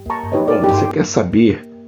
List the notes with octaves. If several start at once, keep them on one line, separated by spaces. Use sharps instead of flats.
A5 A#5 C#6
D#4 G4 B4 C#5 D#5
G4 A4 A#4 D5
D#4 G4
G5 C6